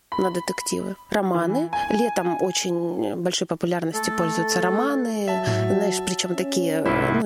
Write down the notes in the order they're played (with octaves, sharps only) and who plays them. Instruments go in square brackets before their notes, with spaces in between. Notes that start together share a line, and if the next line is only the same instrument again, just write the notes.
[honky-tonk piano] B5
E3
G#5
[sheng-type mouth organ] A3 A4
[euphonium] F#3 [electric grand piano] E5 A5
[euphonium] C#4
[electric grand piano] C2 G#2 [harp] E4